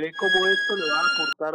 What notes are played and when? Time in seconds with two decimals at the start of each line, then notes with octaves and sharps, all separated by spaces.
0.18 G#6
0.79 F6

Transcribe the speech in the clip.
ve cómo esto le va a aportar